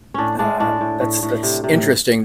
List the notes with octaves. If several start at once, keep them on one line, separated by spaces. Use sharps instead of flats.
A2 C#4 D4
G#3 D4
A2 D4
A2
A2
A2
C3
C3